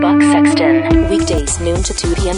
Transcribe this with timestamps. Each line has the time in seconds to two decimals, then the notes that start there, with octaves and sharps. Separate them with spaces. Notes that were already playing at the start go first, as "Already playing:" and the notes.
Already playing: D4
0.50 E4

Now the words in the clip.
Buck Sexton. Weekdays, noon to 2 p.m.